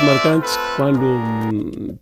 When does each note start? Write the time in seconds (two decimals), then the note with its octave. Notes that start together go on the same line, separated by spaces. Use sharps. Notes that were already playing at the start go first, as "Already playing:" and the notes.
Already playing: A3 C4 F4 D5 E5
0.42 A4 B4
0.93 G3 A#3 D4 F#4 G#4 A#4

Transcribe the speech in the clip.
marcantes quando hum,